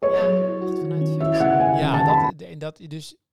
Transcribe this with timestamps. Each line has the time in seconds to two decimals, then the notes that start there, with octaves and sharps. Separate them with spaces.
0.02 G#4 C#5
0.22 F#3
0.41 E4
0.61 F#4
0.81 D#3
1.01 C#4
1.20 E4 E5
1.40 C#3 F#5
1.60 C#4 G#5
1.79 D#3
1.94 A5
2.00 D#3
2.09 B5